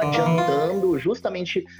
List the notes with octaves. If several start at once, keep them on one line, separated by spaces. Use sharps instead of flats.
D3
A#3
E3
F4